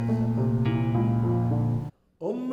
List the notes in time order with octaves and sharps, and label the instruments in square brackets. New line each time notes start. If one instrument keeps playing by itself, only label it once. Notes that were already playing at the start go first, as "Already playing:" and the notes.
Already playing: [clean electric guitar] A#2
[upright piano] A3
C3
[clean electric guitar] A#2 [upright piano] E3
[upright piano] C#2
F2
D3